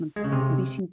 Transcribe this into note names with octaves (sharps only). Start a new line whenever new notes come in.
G#3
C#3
C3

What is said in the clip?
man ein bisschen